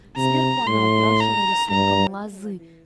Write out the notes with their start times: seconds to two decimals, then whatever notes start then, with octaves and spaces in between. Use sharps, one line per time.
0.17 C3 A#5
0.67 A2 C6
1.20 A#5
1.70 G2 A#5